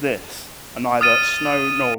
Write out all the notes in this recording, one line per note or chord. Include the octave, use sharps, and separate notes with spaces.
D#6 F6 A6 D#7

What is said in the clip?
this And Neither snow nor